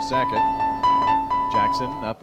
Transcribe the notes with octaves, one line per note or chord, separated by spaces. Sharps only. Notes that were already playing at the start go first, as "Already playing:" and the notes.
Already playing: A5
B5
A5
A5
B5
B5
A5
B5
B5